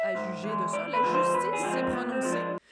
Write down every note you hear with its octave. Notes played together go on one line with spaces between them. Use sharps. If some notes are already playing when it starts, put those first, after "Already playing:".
Already playing: E5
G#2
E3 G#3
E2 D5
B4
D3 F3 G#3
C5
E2 B4
G#4
D3 F3 G#3
C4
A2 B3
C4
F3 G#3
D4